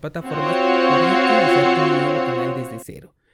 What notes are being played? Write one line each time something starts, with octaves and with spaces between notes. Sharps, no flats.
C4 F4 F#4 C#5